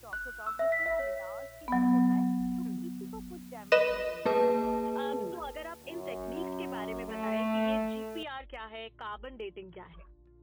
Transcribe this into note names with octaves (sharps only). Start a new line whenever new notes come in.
F#6
E6
E5
B6
E5
C#5
F#3 B3
B4 D#5 E7
A#3 G#4 B4 A5
F#2
A3